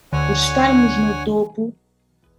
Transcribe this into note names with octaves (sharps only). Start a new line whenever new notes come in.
D2 D3 C#5 F#5 G#5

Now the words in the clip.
por estarmos no topo,